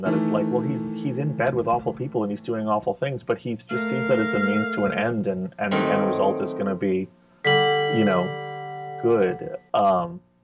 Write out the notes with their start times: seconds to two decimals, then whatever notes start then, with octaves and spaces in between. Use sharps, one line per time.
0.05 D#3 E3 A3
3.71 A3 A#4 F5
5.71 D#3 F#3 A3 C4
7.45 D3 G3 B6 F#7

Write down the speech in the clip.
That it's like, well, he's he's in bed with awful people and he's doing awful things, but he just sees that as the means to an end, and and the end result is going to be you know, good. Um,